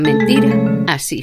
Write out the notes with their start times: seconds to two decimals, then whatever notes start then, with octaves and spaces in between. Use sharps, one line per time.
0.05 C3 A3 A4
0.20 G#3 G#4
0.36 C3 A3 A4
0.51 F3 C#4 C#5
0.66 D3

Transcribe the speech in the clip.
mentira, así